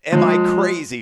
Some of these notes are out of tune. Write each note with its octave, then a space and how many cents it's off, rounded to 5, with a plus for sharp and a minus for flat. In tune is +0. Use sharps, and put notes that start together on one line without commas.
F3 +35 G#3 +0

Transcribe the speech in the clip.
Am I crazy?